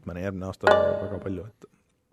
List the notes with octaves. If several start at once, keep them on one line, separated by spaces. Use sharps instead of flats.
G#3 D5